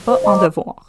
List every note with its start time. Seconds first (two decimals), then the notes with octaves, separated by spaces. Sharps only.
0.08 C5
0.24 D#5 A#5 D6